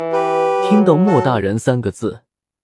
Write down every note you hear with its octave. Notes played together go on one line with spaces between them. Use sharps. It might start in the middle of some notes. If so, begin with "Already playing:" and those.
Already playing: E3
G4 B4
F#3
F#4 A4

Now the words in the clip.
听到“莫大人”三个字，